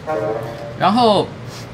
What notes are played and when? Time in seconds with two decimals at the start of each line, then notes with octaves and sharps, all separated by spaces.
0.07 D#3
0.13 A2
0.20 D#3
0.26 A2
0.33 A#2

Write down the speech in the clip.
然后